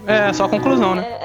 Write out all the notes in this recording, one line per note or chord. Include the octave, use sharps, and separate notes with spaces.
B2 C#4
B2 D#4
B2
B2
F4
B2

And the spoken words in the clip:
É, só conclusão, né?